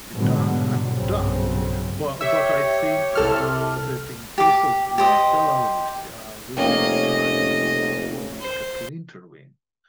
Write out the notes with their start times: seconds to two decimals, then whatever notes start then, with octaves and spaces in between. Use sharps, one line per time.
0.16 G#2 B2 D3 F#3 G3
0.93 B1 G2 C#3 F#3 C4
2.21 G4 C#5 E5
3.15 C2 A4 F6
4.38 G4 D6
4.98 G4 C5 D#5
6.57 F1 A#3 C#4 D#5 G5
8.40 C5